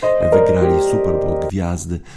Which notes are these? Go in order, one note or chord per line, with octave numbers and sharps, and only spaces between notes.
C5 D#5
D#5
A#4 D5
G4